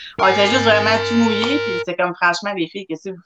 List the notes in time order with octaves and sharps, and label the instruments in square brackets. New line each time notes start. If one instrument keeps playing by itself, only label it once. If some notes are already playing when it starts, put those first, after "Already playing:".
[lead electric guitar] A#4 G#5